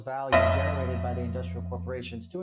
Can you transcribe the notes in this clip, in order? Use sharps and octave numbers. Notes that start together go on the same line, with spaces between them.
F2 D#5 E5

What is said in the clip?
value generated by the industrial corporations to